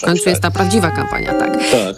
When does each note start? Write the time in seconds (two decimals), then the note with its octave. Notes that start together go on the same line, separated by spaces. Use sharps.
0.13 G#4
0.33 G2
0.55 G4
0.86 G#4
1.10 G1 C7
1.27 D#4 G4 C5 C#5 F6